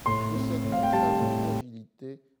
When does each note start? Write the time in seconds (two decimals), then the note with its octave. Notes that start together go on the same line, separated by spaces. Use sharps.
0.06 A2 C6
0.35 C4
0.64 A2
0.72 F5
0.83 G5
0.93 G3 A5
1.21 A2